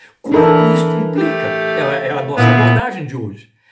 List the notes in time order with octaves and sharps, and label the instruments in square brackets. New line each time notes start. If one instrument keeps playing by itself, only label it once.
[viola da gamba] E3 [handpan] D4 A4 A#4
[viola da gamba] A3 [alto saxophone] G4
[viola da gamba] A#2 E4 [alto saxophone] B3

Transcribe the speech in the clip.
Quanto isso implica? É, é a nossa abordagem de hoje.